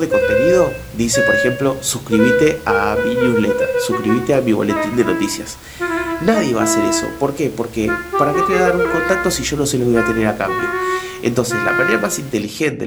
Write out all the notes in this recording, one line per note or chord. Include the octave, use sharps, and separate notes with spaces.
C5
B4
C5
C#5
A#4
B4
A#4
B4
B4
A#4
A#4
B4
C5
B4
F#4
F#4
E4
D#4
E4
F4
E4
F4
E4
D#4
E4
F4
G4
F#4
G4
G#4
A#4
A#4
E4
F4
F4
F#4
F4
F#4
F4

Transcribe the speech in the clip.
de contenido dice, por ejemplo, suscríbete a mi newsletter, suscríbete a mi boletín de noticias. Nadie va a hacer eso. ¿Por qué? Porque ¿para qué te voy a dar un contacto si yo no sé lo que voy a tener a cambio? Entonces, la manera más inteligente,